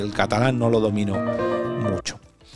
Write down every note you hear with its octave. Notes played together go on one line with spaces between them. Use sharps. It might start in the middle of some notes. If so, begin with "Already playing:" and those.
Already playing: D#4
A#2
D4
A2
A2
A#3 D#5
D5
F4 C5
D5
C3
D5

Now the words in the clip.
el catalán no lo domino mucho.